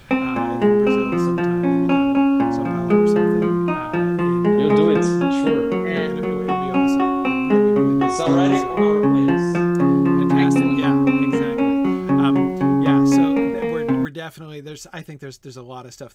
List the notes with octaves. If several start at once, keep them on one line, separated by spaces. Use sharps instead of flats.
C4
A#2
G#3
C4
F3
F3
C#4
C#4
C#4
A#2
F3
G#3
F3
F3
D#4
F3
F3
G#3
G#3
F3
C#4
A#3
F#3
A#3
F#3
F#4
C#4
F#4
C4
G#3
C#3
F#4
C#3
F#4
G#3
C#3
F3
F3
C#3
F3
C#3
C4
C#3
C4
A#3
C#4
F#3
C#3
F#3
C#3
C#3
C#4
A#3
A#3
C3